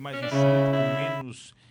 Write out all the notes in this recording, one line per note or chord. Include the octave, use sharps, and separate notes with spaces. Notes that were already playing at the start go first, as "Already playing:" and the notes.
C#4
D4
C#3 E4
E4